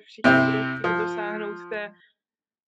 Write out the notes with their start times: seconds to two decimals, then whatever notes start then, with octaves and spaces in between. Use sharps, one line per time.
0.24 C3 C4 E4
0.84 F3